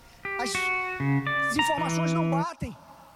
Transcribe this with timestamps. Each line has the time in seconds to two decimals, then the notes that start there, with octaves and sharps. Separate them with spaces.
0.25 G4
0.55 F#4
1.00 C#3
1.27 D5
1.59 A#5
1.78 E3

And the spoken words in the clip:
As informações não batem.